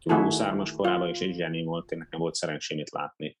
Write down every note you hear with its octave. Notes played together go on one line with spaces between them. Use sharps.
D#3 A3 E4 F#4 G#4 A4
F4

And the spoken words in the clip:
23-as korában is egy zseni volt, én nekem volt szerencsém itt látni.